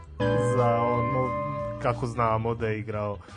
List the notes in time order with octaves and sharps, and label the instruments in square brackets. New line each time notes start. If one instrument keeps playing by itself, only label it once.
[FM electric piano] A#2 G#3 D4 [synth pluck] B4 G#5 G6 [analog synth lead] D5 [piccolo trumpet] C6